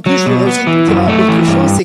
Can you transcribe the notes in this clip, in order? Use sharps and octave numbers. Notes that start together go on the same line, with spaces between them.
F#3
B2
B3
E3
F#2
A3
E3
G2